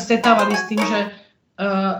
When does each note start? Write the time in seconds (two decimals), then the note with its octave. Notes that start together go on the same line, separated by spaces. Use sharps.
0.23 D#3 B4
0.39 C5
0.50 F#4 G#5
0.77 D#4 A#4 C#5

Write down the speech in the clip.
stretávali s tým, že